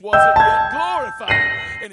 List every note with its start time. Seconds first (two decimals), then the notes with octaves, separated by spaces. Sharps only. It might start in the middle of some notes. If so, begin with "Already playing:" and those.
0.13 D#5 G5 E6 G6
0.36 A5 G#6
1.28 A#6 C7 D#7 F#7